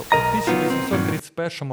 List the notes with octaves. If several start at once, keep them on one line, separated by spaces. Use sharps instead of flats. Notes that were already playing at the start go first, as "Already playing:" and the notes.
B1 B2 A#4 D#5 A#5
F#3 G#3 B3 D#4 F4
C4
G2 A#2 D#3 F#3